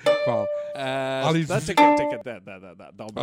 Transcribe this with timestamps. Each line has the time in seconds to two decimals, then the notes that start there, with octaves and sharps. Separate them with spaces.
0.06 D5
1.77 D4